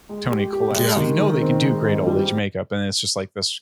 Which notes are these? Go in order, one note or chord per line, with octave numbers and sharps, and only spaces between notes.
G#3
G4
G4
G#3
D#3
D#3
C4
G#3
G#2
G3